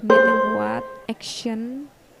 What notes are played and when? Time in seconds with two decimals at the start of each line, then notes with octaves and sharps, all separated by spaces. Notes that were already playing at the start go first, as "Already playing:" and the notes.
0.10 C5